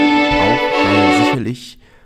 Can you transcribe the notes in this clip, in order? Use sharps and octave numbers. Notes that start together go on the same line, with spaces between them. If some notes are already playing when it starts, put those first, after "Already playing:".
Already playing: B3 D4 A4
B4
D4 F#4 A4 C#5